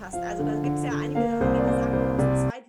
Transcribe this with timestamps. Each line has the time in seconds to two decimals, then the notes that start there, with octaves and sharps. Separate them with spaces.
0.13 F3 F5
0.39 D3
0.64 D3
0.90 D3
1.15 A#3 F5
1.41 C2 C5
1.59 D5
1.67 A#3 C5
1.93 C2 C5
2.18 C3 D5